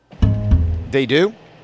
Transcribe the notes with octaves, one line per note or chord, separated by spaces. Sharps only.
G#2
E2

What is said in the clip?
They do.